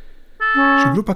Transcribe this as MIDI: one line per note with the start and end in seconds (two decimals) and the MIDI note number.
0.41 0.88 69
0.54 0.93 61